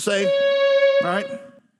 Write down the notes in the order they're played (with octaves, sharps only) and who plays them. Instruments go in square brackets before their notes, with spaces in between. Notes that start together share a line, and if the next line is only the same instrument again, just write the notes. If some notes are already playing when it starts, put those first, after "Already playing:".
[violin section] C#5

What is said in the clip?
say, All right,